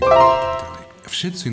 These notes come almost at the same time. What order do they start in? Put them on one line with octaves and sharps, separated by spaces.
C5 D6 E5 A#5 C6